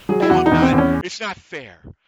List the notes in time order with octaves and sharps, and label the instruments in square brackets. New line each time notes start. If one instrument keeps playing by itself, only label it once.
[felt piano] F#3 G#4
E4
E2 F#4
D#4
E2
C4
E2
C#4